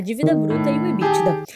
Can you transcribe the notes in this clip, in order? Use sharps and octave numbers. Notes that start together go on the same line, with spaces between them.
D#3
A2
G4 G#4 A5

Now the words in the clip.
dívida bruta e o EBITDA.